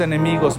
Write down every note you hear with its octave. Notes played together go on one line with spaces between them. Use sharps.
F2 F3 G#3 D#4